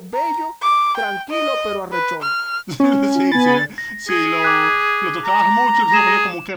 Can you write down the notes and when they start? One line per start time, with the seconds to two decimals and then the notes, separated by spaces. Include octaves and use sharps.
0.14 A#5
0.62 D6
0.97 G5
1.30 D#5
1.92 B4
2.22 F6
2.80 C#4
3.32 B3 G#5 B5 A6
3.78 A#6
4.09 G#4 G#6
4.42 D6 F#6 B6
5.25 A#5
5.94 G#4 E7